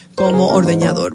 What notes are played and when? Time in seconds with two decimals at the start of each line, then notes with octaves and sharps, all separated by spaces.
0.18 C5
0.26 A#4
0.34 C#3 G#4
0.49 G3 A#3 C#4 A#4
0.65 G#2 C5
0.81 F3 C#5
0.84 A#3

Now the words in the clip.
como ordeñador.